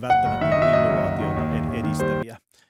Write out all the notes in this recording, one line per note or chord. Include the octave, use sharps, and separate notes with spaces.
F#1 F#5
F#1
D#3 E5
D#5
D#3 E5
F#2 D#5
F#1
F#1
D#3
D#2
D#2
D#2
D#3
G3 C5